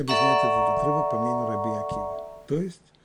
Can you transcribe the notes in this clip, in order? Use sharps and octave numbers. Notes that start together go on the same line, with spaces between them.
A4 D5 E5 F#5 A#5 C#6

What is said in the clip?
объясняет этот отрывок по мнению Раби Акивы. То есть,